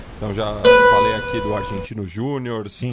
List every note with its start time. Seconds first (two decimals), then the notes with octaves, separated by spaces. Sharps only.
0.65 B4